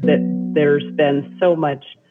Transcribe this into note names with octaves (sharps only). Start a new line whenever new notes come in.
F#3 B3